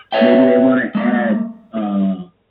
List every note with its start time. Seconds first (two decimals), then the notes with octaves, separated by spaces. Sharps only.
0.12 B4 C#5 E5 G5
0.95 G#3 A#3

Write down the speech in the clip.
Maybe they want to add, uh,